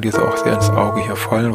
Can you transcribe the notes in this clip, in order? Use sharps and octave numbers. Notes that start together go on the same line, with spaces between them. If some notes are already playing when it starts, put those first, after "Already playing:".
A3 E4 A#4
G#2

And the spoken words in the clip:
die so auch sehr ins Auge hier fallen.